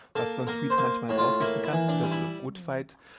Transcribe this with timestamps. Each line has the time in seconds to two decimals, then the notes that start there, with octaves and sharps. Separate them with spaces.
0.16 A#3 A4
0.47 A#3 A#4
0.70 C5
0.78 A#3
1.09 A2
1.18 F4
1.40 A#3 E4
1.64 E4
1.73 E3
1.89 D4
2.03 G3
2.11 E4